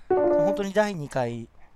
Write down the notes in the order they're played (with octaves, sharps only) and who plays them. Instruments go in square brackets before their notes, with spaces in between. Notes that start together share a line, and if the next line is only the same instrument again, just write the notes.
[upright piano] F#4
D4
F4
D4